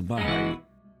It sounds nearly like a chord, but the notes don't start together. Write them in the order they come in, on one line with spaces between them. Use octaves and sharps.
G#3 D#4 B3 E3 F#4